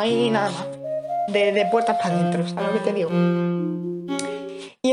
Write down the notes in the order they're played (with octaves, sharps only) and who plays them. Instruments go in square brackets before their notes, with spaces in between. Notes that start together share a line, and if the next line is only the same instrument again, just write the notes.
[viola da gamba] C#3 [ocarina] F4
[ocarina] C#5
D#5
D#5
F5
D#5
F5
[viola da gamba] F3
[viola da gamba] G3 [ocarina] C#5
[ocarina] A#4
[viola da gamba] F3 [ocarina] G4
[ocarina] D#4
F4
[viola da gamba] C#4 [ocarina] G4
[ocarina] G#4
G4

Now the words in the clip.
hay nada más. De, de puertas para adentro, ¿sabes lo que te digo? Y